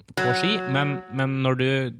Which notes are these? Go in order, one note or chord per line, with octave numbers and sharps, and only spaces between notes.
F#3